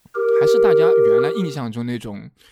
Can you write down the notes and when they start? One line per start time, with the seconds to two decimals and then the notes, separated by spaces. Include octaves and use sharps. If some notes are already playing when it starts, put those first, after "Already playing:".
0.15 G4 A#4